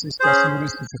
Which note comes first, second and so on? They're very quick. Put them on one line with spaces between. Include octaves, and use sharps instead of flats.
C5 G#4 C#4